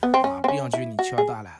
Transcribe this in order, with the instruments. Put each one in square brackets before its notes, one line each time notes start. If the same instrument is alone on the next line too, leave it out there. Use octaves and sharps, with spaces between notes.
[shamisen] B3
C4
C#4
C4
C#4
E4
F#4
G#4